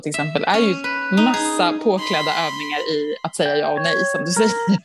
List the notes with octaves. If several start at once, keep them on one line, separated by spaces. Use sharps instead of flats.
E5
C#4
B4
D#4
G#4
B5 C6
G5
C#5
A#4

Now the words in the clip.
till exempel är ju massa påklädda övningar i att säga ja och nej, som du säger,